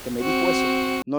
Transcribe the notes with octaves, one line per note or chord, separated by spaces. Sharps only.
C4 F#4